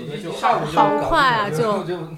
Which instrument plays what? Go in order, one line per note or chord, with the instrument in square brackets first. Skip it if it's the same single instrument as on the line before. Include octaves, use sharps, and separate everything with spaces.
[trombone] D4 [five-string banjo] G#4 G#5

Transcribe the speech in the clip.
好快啊就就